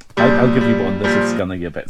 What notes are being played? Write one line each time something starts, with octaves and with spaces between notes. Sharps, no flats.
A#2 F3 G3
G3
A#2 F3 G3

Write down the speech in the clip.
I'll, I'll give you one. This will scunner you a bit.